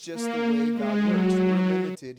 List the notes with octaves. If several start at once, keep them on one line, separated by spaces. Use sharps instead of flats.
A#3
G#3
F#3
F#3